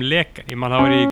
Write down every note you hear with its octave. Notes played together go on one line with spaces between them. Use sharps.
C#4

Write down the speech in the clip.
lekan. Ég man þá var ég í